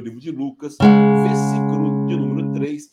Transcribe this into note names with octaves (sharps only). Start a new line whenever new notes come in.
C#3 G#3 F#5